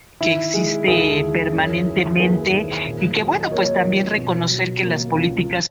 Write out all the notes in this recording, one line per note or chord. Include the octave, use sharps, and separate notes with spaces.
D#3 E4
G#3
D#2 E4 G#4
D#2
F#2
E3
A#3 G#4 B4
G#1
A#2
F#3
D#5
A#3 A#4 C#5
A#1
B2
F#3
A#3
C#2